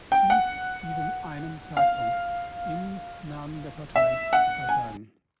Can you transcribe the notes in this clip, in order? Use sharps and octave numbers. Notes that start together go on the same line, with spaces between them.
G5
F#5
F5
E5
F#5
G#5